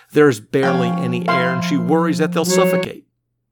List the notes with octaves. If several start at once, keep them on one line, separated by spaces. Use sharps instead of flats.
F3 C#4 F5 G5
E4 F5 C6
F#3 C#5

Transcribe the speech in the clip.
There's barely any air, and she worries that they'll suffocate.